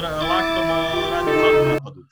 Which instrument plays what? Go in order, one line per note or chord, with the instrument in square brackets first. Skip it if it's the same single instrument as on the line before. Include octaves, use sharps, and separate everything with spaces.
[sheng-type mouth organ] E4 [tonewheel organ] D6 A6
[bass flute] F4 [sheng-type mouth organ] G4
[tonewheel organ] D#4 [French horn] A4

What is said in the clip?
laktom radi falu napadu.